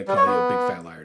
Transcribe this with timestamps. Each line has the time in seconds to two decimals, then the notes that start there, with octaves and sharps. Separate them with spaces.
0.08 G3
0.17 C#5
0.26 B3